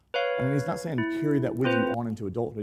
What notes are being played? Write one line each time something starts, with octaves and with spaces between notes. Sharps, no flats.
B4 C#5 F5
E4
C4 F4 B4 C5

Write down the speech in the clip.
I mean, he's not saying carry that with you on into adulthood.